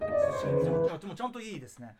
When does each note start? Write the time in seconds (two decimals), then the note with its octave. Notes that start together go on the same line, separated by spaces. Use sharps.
0.01 D#5
0.12 D5
0.22 C#5
0.33 C5
0.43 C#3 B4
0.62 E3
0.73 B4